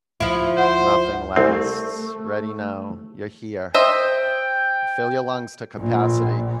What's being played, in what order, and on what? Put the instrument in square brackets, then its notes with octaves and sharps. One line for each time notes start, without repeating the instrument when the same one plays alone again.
[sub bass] D2 [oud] F3 E4
[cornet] C5 [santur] F#5
[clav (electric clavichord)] C2 C4 [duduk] A3
[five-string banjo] C5 D#5 E5 [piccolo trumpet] G5
[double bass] A#1 A#2